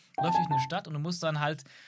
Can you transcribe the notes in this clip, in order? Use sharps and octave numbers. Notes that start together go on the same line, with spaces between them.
G5
A5
G#5
A5